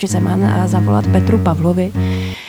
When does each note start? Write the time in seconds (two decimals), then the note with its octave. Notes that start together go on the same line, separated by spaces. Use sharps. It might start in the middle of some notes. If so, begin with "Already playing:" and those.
0.10 G#2
0.41 G#2
0.71 G#2
1.02 F#2
1.95 F#2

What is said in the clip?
Zeman zavolat Petru Pavlovi,